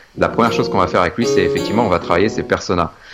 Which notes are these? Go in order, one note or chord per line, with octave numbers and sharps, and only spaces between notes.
D#2 B2 F3
A#4
C#3 D#4
E3 F3 C#4 D4 G5
C#2 B2 B3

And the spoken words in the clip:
la première chose qu'on va faire avec lui, c'est effectivement on va travailler ses personas.